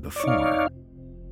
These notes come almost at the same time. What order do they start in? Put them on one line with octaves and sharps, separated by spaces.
D5 C#5 D#4 F5